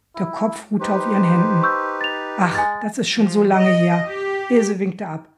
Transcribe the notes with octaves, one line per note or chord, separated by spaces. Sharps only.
E4
D#4 G4 B4 C5
C#6 E6 G6
A6 F7
G#3 G#5 A6
F3
D#5
G4